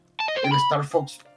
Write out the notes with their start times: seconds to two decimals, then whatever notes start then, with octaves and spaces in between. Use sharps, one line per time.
0.20 A5
0.28 D#5
0.36 C5
0.44 G5
0.52 B5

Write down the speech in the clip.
el Star Fox